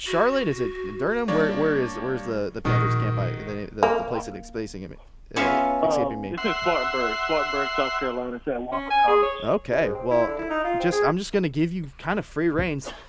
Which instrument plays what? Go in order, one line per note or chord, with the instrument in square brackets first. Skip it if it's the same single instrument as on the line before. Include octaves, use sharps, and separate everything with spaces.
[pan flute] F#4
[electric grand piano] G3 A#3 D4 C#5 D5
[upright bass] A#1 [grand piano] D#3 D#4 F#4
[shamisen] A#3
[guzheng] B3 C#4 F4 E5 F5
[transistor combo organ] E5 F#5 C6
[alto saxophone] C#4
G#5
G#4
C#5
[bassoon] D#2
G#2
C4
E4
D3
E4
D#4
F4
C4
G#4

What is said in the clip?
Charlotte? Is it Durham? Where where is where's the the Panthers camp? I, the the, the place that's spacing him, uh, escaping Uh, me. It's in Spartanburg, Spartanburg, South Carolina. It's at Wofford College. Okay, well, just I'm just gonna give you kind of free reigns.